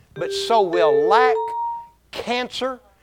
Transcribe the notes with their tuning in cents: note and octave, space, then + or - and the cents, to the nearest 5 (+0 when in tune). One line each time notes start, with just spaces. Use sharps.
G4 +10
A4 +15
A#5 +10